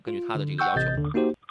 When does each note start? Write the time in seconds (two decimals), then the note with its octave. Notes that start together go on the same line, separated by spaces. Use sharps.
0.07 F4
0.35 D3
0.59 F#5 G5 C#6 E6 G6
0.76 A1 C3 D#5 G6 A6
0.94 D#2 D3
1.14 A#3 D#4 F#4 G4 C5